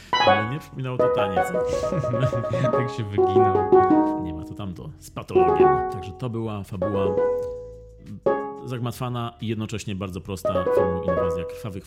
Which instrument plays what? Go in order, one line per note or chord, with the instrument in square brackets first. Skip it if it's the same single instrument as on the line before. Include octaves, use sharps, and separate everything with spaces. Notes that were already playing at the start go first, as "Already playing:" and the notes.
[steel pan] B5
G#5
C#5 F#5
B4 D#5
D#5 G#5
C#5 F#5
B4 D#5
C#5
D#5
C#5
D#5
C#5
D#5
C#5
D#5
C#5
D#5
G#4 C#5
F#4
F#4
G#4
F#4
D#4
F#4
G#4
F#4
C#5
B4
G#4
B4
G#4 C#5
D#5
C#5
B4
G#4 C#5
C#5
B4 D#5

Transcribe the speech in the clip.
Mnie przypominało to taniec jakiś. tak się wyginał. Nie ma to tamto. Z patologiem. Także to była fabuła zagmatwana i jednocześnie bardzo prosta filmu Inwazja Krwawych